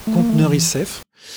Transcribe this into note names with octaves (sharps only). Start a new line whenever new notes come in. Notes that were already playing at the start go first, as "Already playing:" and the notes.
A3
A#3
A3
E3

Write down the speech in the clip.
conteneurise Ceph.